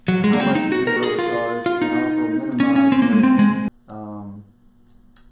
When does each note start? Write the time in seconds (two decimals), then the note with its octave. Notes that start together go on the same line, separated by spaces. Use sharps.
0.08 F#3
0.24 G#3
0.33 A#3
0.40 C4
0.55 D#4
0.72 F#4
0.87 A#4
0.96 F#4
1.03 G#4
1.19 F4
1.66 F4
1.82 D#4
2.60 C#4
2.76 C#4
2.92 C4
3.02 A#3
3.13 G#3
3.23 C4
3.39 G#3